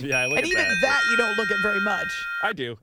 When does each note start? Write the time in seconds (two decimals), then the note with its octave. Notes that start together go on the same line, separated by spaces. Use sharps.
0.12 D#7
0.31 D#7
0.51 A#6
0.69 G6
0.90 F6
1.09 F6